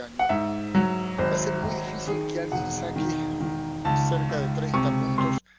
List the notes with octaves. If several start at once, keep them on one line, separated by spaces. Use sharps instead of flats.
F#5
G#2 E5
F#3
G#1 C5
G#1
D#3 G#4
E1 F#5
D#3
D#3
C#2 A5
C#2
C3 C#6
C3 C6